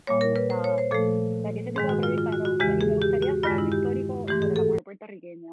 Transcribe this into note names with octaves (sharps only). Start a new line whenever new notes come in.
A#2 G3 A#3 C#5
A#4
B4
C5
C#5
C5
A#2 F3 A3 A4
G#2 D#3 G#3 G#4
F#4
F4
F4
F#4
F#4
E2 C#3 E3 G#3 G4
G#4
G4
F#4
G2 D#3 G#3 F4
E4
G4
G#2 E3 A3 G4
G#4
A4